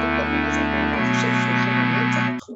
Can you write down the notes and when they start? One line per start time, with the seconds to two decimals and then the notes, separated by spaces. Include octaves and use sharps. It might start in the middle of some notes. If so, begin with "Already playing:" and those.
Already playing: D2 D3 A3 B3 E4
0.27 D4
0.93 B2 F#3 A3 B3
1.60 B3